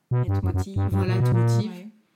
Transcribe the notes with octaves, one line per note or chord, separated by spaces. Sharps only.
B2
G2
F#2
F#2
G2
G2
A#2
B2
A#2